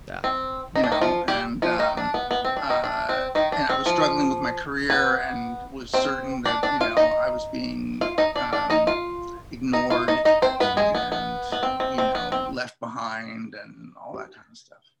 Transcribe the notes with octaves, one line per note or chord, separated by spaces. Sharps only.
C4
D#4
D4
D#3 D#4
F3 F4
G3 G4
F3 F4
D#3 D#4
D4
B3
B3
C4
D4
D#3 D#4
D4
C4
D#3 D#4
D4
C4
F3 F4
B3 B4
C4 C5
D4 D5
D4 D5
F4 F5
D#4 D#5
F4 F5
D#4 D#5
D4 D5
D4 D5
D#4 D#5
F4 F5
D#4 D#5
F4 F5
D#4 D#5
D#4 D#5
C4 C5
B3 B4
G#3 G#4
B3
B3
B3
C4
C4
C4
B3
C4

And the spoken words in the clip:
Yeah. you know, and um, uh, and I was struggling with my career and was certain that you know I was being um, ignored Mhm. and you know left behind and all that kind of stuff.